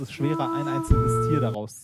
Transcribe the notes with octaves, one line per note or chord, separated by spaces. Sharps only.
E4
A#2 A4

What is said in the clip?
ist schwerer, ein einziges Tier daraus